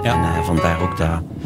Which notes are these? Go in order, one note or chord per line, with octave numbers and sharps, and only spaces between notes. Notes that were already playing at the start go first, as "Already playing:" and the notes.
Already playing: G#4
B2
B2
F#3
B2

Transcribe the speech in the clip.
Ja. En uh, vandaar ook dat